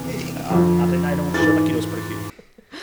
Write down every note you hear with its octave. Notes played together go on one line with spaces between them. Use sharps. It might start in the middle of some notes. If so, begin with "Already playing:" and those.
Already playing: E2 C3 E3
F2 D3 F3
G#2 E3 A6